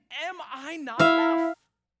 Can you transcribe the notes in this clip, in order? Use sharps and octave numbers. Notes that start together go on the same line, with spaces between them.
E4 E5 F5